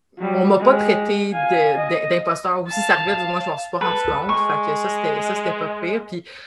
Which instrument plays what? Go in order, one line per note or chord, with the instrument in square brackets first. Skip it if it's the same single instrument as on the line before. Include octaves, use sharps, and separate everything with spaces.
[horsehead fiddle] F#3 G3
G#3 G4
F5 G#5
D#5
[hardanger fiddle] F5 A5
[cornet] A4 [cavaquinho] B4
[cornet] G#3 [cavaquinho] C#6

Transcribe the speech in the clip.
on m'a pas traité d'imposteur aussi. Ça arrivait, du moins, je m'en suis pas rendu compte. Ça, c'était, pas pire. Puis